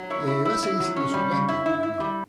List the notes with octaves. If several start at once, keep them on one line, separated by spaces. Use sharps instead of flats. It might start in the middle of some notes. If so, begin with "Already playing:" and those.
Already playing: F#3
E4 C#5
E4
E4
E4
F#3
C#4
G3
C#3
E4
E4
E4
G3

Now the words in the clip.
eh, va a seguir siendo suplente para mí.